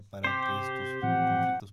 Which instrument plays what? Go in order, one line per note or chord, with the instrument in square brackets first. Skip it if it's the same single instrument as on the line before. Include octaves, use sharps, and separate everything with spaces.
[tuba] C3 [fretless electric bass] C4 [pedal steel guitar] G4 C5
[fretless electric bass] A2 E3 F3 [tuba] C4 [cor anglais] F#5